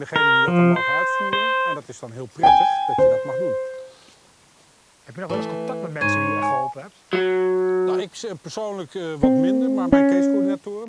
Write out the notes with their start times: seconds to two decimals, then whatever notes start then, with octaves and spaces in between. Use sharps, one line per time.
0.16 A#4
0.48 F3
0.76 C5
1.33 C5
2.43 G5 G#5
2.98 C5
5.30 E3 A3
6.01 G#2 C5 C#5 G#6 D#7
6.42 G#5
7.13 F#3
9.23 C4
9.92 C#4